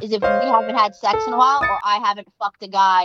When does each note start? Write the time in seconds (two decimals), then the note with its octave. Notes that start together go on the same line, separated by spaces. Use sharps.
0.22 C5 C#5 D#5 F5
1.13 A4
1.61 D#6 A6 C#7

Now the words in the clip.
is if we haven't had sex in a while or I haven't fucked a guy